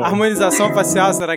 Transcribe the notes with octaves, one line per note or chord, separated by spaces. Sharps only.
G#4
C#4 E4 F#4 C5
D3 E3 B3 C#4 D#5 E5
E3 F#3 D#4 E4